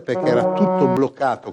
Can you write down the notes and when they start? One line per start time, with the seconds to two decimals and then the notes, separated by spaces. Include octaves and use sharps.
0.14 F#3
0.22 D#3
0.31 F#3